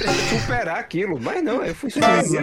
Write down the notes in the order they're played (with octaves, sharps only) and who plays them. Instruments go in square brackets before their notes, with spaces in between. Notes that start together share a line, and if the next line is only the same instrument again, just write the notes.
[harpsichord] C#3 F4 G4
[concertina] A#3 D4 [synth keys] D5 E5 [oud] F5